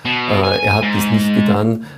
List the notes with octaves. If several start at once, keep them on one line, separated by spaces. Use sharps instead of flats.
B2
G#5
G#2